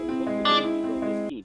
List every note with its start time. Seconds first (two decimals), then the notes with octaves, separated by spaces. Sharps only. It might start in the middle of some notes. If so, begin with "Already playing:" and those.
Already playing: E4 G#4
0.09 C4
0.27 G#3
0.45 D4 G#4
0.64 E4
0.84 C4
1.02 G#3